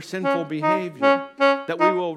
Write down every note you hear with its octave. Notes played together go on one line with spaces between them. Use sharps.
C#4
D#4
C#4
C#4
D#4